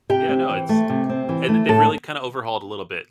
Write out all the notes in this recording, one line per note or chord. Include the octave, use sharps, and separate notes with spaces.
C3 G4 G5
C4
E3
A3
C3
C4
E3
A3
A2 A4 A5